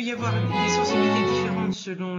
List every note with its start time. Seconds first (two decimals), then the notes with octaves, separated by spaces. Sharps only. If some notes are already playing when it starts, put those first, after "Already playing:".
0.14 A2 F3 B3
0.50 F2 F3 B3 G#4 B4
0.86 A2 G#3 C#4 F#4 A4
1.22 F#2 C#3 F#3 B3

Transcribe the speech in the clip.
y avoir des sensibilités différentes selon